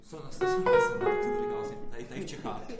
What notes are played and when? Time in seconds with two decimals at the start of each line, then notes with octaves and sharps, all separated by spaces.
0.41 F#4
0.66 B4
0.73 A#4
1.01 F#4
1.06 G#4